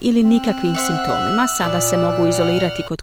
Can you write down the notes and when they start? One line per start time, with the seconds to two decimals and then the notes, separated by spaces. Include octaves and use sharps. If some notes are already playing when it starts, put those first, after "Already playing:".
0.24 C4 E6 F#6
0.75 C5 E5 F#5
1.60 A#2 B3 E4 D5
2.30 F#5 F6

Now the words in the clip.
ili nikakvim simptomima sada se mogu izolirati kod